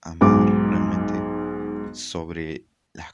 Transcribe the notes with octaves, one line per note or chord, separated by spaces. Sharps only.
B1 G#2 D6